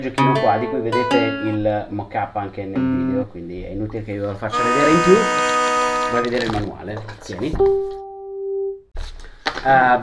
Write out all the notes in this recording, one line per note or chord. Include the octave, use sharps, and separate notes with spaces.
C#3
A3
B4
C#4
C3
B3 D#4 D#6
G4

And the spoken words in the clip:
giochino qua di cui vedete il mock-up anche nel video, quindi è inutile che io ve lo faccia vedere in più. Vuoi vedere il manuale? Tieni. Uh,